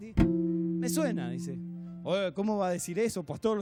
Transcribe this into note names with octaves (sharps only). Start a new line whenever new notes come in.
F3 E4